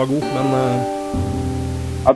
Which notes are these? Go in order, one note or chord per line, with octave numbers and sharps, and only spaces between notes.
D4 G4
E1 F#2 C4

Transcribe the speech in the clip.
var god. Men eh, Ja,